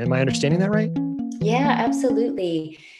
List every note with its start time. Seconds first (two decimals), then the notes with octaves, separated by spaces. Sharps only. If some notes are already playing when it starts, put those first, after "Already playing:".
0.06 E3
0.29 A#3
0.51 E3
0.73 E3
0.96 C#4
1.19 A#3
1.41 E3
1.64 A#3
1.87 C#4
2.10 C#4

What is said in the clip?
Am I understanding that right? Yeah, absolutely.